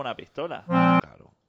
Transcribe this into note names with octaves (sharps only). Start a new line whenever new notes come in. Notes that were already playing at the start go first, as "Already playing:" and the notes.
A#2 F3 G#3 C4